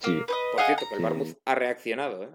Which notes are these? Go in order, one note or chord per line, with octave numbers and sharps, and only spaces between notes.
A#3
B4 C5 D#5
G#4 D#5 F5 F#5
A#5